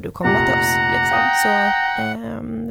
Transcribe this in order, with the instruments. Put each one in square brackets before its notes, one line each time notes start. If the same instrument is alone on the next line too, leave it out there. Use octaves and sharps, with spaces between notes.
[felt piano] F1 A#2 G4 [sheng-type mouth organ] F#5 [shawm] A#5
[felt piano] F5 D#6 [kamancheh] G5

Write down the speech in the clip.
du komma till oss. Liksom. Så ehm,